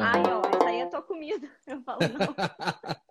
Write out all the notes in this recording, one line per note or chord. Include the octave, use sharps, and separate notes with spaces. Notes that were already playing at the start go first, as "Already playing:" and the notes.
F3
F#3
G3
F#3
F3